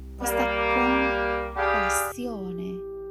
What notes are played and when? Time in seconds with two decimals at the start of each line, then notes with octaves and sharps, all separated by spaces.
0.21 G3 A#3
1.57 D4 G4 G#4 F5 B5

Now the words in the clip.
questa compassione